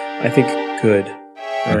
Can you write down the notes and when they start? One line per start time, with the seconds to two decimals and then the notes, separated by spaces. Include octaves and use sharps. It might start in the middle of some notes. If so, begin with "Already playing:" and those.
Already playing: D4 G4 A#4
1.39 G#4 C#5 E5 G5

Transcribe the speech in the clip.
I think good. Right.